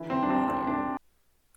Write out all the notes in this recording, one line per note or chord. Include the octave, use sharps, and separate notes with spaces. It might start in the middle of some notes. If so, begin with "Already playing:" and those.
Already playing: D3 E3
C2 C4
D4
C2 C4
C2 C4
C3 D4